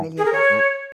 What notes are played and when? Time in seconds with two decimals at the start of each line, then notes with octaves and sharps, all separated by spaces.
0.18 G#4
0.25 A#4
0.33 C#5